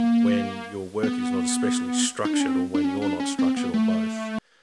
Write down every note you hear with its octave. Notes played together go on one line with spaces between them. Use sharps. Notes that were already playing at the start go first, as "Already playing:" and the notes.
Already playing: A#3
B3
D#4
D4
C#4
C4
D4
C#4
D4
C#4
C4
B3
A3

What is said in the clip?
when your work is not especially structured or when you're not structured or both,